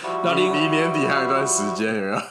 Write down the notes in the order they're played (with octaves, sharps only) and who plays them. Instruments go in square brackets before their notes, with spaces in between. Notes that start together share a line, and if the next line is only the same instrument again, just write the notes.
[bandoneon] F3 G3 E4 F#4